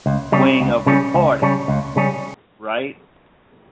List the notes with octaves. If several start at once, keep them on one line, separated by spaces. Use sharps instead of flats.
C#2
C#3 G3 C#4
C#2
C#3 G3 C#4
C#2
C#3 G3 C#4
C#2
C#3 G3 C#4